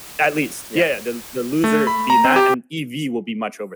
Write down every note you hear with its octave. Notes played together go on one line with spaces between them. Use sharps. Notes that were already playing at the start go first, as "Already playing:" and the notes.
A3
B5
A#5
C4
G4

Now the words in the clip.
at least, yeah, yeah the, the loser being that, and EV will be much over